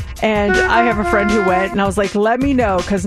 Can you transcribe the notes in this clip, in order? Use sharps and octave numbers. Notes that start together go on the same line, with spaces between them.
F#4
F4
F4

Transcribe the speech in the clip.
And I have a friend who went, and I was like, let me know, because